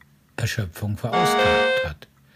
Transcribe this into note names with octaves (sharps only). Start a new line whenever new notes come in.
G#3 A#3 F#5
C5